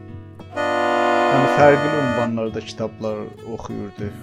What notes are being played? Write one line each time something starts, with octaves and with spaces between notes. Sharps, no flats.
B3 D4 F4 D#5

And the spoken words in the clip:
Yəni fərqli ünvanlarda kitablar oxuyurdu.